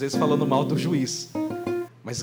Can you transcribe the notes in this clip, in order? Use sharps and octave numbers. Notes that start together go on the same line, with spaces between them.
C3 G3 A#3 F4
D#4
F4
F4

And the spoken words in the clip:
vezes falando mal do juiz, mas